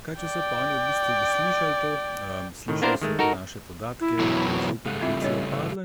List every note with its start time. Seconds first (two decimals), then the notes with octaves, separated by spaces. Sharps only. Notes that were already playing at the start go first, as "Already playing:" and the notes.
0.19 D5 G5
2.68 A2 D#3
2.82 A#3 B3 D4 E4 A#4 C5
3.02 D#3 G#3 A3
3.19 D#4 F#4 A4 A#4
4.01 E4
4.19 B2 E3 F#3
4.85 C#3 G3 A3 F5 F#5
5.01 C4 E4 F4 E5 G5
5.22 G2 E3 C#4 C#5 D#5
5.52 G#1 E3